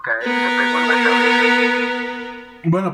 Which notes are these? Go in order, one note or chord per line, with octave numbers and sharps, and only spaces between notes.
B3 A#4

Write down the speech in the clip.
caer se pegó en la cabeza. Bueno,